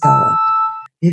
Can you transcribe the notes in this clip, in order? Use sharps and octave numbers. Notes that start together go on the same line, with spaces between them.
A5 E6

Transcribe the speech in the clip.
dauert. Wir